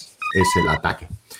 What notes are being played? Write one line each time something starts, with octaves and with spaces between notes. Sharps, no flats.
D#6
A#6
B5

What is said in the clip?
es el ataque.